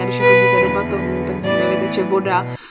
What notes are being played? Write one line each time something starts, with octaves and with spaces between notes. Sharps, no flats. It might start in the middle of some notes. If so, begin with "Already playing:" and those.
Already playing: B2 B3
B4
E2 D3 B3
A2 E3 B3 D5
B2